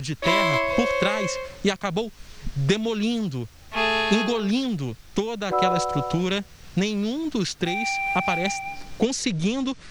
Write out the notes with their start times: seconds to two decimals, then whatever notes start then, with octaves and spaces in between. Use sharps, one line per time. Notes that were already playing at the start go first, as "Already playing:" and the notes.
0.23 E4 C#5 C6
0.68 C5
3.73 A3 G#4
5.50 F#4 B4 D5 F#5 B5 E6
7.66 G5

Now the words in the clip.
de terra por trás e acabou demolindo, engolindo toda aquela estrutura nenhum dos três aparece conseguindo